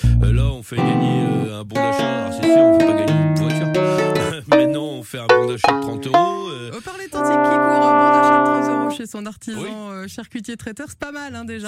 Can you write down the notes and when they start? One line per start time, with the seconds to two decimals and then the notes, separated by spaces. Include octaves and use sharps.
0.04 A#1
0.77 C3 D#3 F3 A3 B3 G4
1.75 C#4
1.99 A#3
2.43 E4
2.80 D#4
3.08 D#3
3.50 G5
3.74 F#3
3.98 A4
4.15 B4
4.52 D#4 D5
5.29 F#4 A4 B4
5.64 C#3 G#5
6.14 F4
7.15 C3 D4